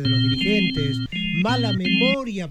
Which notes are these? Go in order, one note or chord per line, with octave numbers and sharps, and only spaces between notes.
A#2 C4
F3 G#3
A#2
F3 G#3
A#2 C4
F3 G#3 C4